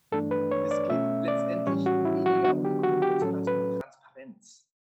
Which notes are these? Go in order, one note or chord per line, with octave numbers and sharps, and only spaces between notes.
G2 E3 A3 D4 A4
B4
C#5
D5
B2 A3 C#4 E5
D5
A2 E3 G3 C#4 C#5
F#4
E4
F#4
D3 F#3 B3 D4 F#4
G4
F#4
G4
A2 F#3 C#4 A4
B4